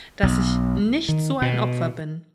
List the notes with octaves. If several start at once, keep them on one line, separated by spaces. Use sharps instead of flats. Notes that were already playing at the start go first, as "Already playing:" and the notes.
B1
D#3
B2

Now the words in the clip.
dass ich nicht so ein Opfer bin.